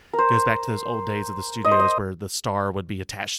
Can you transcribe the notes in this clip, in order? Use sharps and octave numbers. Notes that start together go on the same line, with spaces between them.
A#4
C5
D#5
C5
D#5